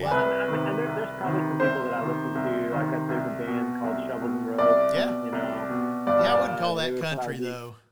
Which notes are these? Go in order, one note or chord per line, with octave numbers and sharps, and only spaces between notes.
C2 B4
C3 D#3
C2
C3 D#3
C2 C5
C3 D#3
C2
C3 D#3
C2
B2
C2
B2
C2 D5
B2
C2
B2
G2 D5
D5